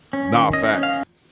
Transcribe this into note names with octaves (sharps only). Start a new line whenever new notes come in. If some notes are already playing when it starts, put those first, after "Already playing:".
C#4
D#3
C#4 D#5
C#4
F5